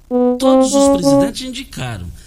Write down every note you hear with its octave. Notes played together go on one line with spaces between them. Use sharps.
B3
C4
C#4
C#4